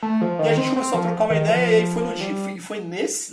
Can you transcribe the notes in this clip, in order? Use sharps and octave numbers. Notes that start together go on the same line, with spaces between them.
A3
F3
D#3
C4
C4
F3
D#3
F3
G3